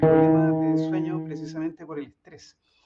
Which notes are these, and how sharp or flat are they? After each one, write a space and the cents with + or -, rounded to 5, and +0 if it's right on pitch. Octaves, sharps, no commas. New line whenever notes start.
D#3 +40